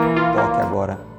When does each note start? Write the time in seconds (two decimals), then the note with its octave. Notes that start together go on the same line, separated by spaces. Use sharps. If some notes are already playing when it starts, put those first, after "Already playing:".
Already playing: E3 A#3
0.17 F4
0.38 A#3